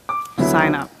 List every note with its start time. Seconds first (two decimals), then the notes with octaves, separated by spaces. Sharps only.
0.09 D6
0.38 D2 D3 F#3 B3 E4